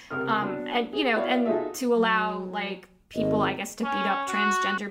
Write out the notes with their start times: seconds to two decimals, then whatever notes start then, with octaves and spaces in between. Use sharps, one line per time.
0.11 C#2 C3 A#4 D#6 F6
0.41 F#3 B3 D4
0.93 G#4
1.15 B3 E4 F#4 C#5 D5 F5
1.46 D#4 F4 F#4 G#4 A4 E5
1.95 F#3
3.15 G#1 D#5
3.83 C#4
4.28 F#4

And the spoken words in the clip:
um, and you know, and to allow like people, I guess, to beat up transgender